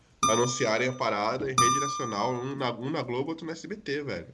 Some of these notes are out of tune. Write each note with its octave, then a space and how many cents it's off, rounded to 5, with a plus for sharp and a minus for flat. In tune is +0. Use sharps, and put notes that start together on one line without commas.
D6 +35
D6 +30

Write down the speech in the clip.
anunciarem a parada em rede nacional, um na, um na Globo, outro no SBT, velho.